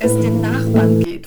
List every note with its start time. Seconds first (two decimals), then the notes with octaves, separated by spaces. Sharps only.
0.03 A2 B4
0.19 E3
0.34 E3
0.50 A2
0.67 A2
0.74 A3
0.82 E3